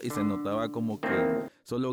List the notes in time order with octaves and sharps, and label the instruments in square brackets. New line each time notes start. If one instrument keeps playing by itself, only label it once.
[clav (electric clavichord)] D3
E2 D#3 A3 A#3 C4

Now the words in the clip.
y se notaba como que solo